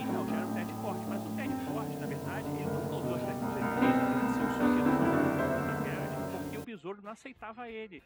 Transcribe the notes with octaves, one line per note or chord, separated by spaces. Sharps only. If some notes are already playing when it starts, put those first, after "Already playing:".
Already playing: A2 C4
F#3
A1
A1
A2
F#3
A1
A1
F#2 C4
D3
F#1
F#1
F#2
D3
F#1
F#1
B2
G3
C2
C2
B3
B2 C4
G3
C2
C2
E2 B3 D4
D3
C4 E4
F#1 E4
D4 F#4
G3
E2 C5 E5
D3
F#1
G3
F#2
D3